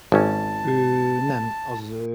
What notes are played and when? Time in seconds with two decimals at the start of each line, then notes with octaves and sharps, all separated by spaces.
0.12 G#1 C#4 A5